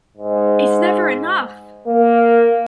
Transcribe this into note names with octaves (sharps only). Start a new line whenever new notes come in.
G#2
A#3